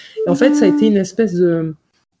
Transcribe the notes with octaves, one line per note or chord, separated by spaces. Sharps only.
A4
C#4
D4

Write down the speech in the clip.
Et en fait, ça a été une espèce de...